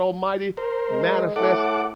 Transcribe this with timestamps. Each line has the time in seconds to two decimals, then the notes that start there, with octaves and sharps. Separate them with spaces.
0.57 A#4 C5
0.89 G#3
1.36 A2 A4 F#5 D6